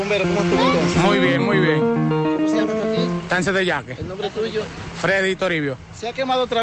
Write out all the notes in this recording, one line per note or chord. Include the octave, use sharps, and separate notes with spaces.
F3
F3
C4
F2
F3
F3
C4
C#3
A#3
D#3
A#4
A#3
D#3
A#4
D#4
D#4
A3
A3
A3
F3